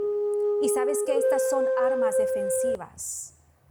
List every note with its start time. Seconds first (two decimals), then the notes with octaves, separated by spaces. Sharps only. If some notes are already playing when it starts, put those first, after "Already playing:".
Already playing: G#4
1.06 C5
1.14 A#4
1.21 C5
2.12 C5